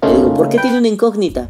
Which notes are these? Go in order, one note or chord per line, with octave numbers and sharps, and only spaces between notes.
C#3 A3 A#3 C#4 D#4 F4
B4 G5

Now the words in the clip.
Le digo, ¿por qué tiene una incógnita?